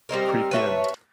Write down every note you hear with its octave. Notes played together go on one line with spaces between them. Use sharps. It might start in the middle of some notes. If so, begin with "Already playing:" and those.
G3 C4 D#4 A#4
B4 C#5 E5 A5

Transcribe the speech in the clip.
creep in.